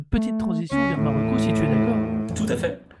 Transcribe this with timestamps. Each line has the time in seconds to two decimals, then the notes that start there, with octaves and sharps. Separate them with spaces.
0.17 A3
0.71 C#2 C#4
1.01 A1 D#2 A2
1.56 E2 A3
2.29 A1 F2